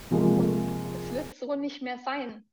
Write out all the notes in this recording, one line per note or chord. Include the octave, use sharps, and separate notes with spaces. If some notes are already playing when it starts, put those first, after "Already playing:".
C3 F3 G#3 A#3